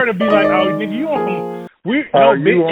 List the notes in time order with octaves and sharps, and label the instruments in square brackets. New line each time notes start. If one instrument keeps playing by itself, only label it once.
[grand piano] D5
D#3 G#3 D#4 D#5
D5
D5
F3 A#3 F4 G#4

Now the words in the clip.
her to be like, oh nigga, you on some we Uh, no you bitch.